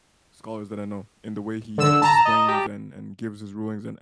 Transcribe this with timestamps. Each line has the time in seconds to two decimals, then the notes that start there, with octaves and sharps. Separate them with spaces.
1.78 D3 E6
2.02 A5 A#5
2.25 D#5
2.48 G4